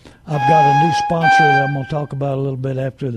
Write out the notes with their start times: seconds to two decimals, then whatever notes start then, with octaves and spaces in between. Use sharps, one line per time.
0.37 G#5
1.23 G5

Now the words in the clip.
I've got a new sponsor that I'm going to talk about a little bit after